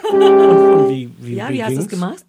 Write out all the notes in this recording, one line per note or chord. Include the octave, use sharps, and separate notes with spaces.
G#3 C#4 G4